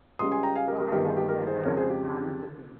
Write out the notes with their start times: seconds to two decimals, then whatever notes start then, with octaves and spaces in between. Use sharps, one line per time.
0.19 C#2 C#3 G3 C6 D#6
0.31 G#5 C6
0.43 G5 A#5
0.55 F5 G#5
0.68 G4 A#4
0.80 G4 A#4
0.92 G1 G2 D#3 G4 A#4
1.05 G#4
1.17 G4
1.28 G4 A#4
1.47 G#4 C5
1.65 F2 C#3 G#3 A#4 C#5
1.77 G#4 C5
1.90 G4